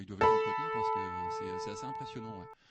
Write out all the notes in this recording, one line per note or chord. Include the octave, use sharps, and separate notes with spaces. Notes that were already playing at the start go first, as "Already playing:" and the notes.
A4 B5